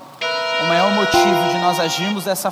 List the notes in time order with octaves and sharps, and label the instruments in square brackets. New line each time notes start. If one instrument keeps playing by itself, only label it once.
[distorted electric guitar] A#4 [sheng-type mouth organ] B4 E5
[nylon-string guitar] F4 [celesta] G5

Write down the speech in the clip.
O maior motivo de nós agirmos dessa